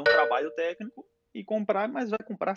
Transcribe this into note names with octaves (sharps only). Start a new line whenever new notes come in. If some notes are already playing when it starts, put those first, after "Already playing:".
A#4 D5 F#6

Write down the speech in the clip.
um trabalho técnico e comprar, mas vai comprar